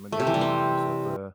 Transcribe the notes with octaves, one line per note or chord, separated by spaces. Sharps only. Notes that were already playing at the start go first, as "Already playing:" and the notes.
A3
C3
E3
G3
C4